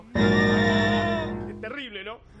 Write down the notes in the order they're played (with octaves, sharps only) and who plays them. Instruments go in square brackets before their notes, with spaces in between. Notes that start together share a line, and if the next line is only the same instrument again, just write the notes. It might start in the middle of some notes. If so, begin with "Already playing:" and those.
[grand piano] A#1 F#3 [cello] G#2 [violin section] A#4 A6 A#6